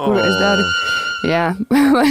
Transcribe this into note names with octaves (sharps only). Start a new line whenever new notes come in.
F6 F#6